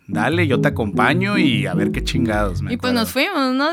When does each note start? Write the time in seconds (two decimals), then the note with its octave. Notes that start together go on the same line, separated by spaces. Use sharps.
0.12 E3 A#3 D#4
0.33 G#2
0.52 D#3 G#3 C#4 G#4
0.72 F#2
0.93 E3 B3 F#4
1.13 B2
1.33 F#3 B3 D#4
1.53 C#3
1.74 E3 G#3 D#4 F#4
1.94 G#1
2.14 F#2 E3 A#3 E4
2.34 G#1
2.54 F#2 C#3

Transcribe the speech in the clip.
Dale, yo te acompaño y a ver qué chingados. y pues nos fuimos, ¿no?